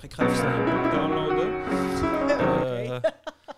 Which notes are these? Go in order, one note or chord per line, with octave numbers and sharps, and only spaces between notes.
C#2 B2 F#3 B3
A#3
G#3
E4
F#4
E4
F#2 D#3 F#3
F#4
F#4
C#2 C#3 F#3
E4
D#4
C#4
E4
E2 D#3 F#3